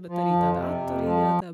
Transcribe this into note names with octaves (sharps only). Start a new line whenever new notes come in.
F3
F2
C3
F2
F3